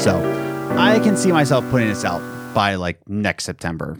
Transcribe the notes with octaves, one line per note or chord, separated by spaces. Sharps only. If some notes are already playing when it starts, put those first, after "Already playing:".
Already playing: C#3 G3 A#3 C#4 E4 G4
G4
B2 G3 B3 D4